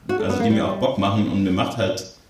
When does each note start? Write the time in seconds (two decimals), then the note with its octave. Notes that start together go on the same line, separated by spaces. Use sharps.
0.09 F#4
0.20 A4
0.30 B3
0.40 A#3
0.50 G3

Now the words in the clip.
also die mir auch Bock machen und mir macht halt